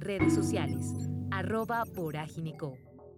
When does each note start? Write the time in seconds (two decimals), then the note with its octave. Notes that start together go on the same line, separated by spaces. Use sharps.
0.20 G2 D3 B3 D#4 E4